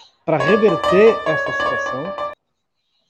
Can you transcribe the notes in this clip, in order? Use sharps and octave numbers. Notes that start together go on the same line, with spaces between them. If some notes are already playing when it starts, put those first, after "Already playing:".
C#5
D5
D5
D5
D#5
D5
C#5
C#5
D5
C#5
D5
D5
D5